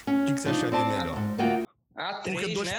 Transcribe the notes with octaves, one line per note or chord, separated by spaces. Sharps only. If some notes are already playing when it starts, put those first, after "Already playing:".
C#4
F3 D4 D#4
C4 D5 A5
G#2 C3
D2 A#3 F4 F#4 G5